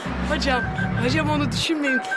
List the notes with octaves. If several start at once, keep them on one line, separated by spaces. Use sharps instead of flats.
C2 F#3 A#3 C4
D1 A#1 F#3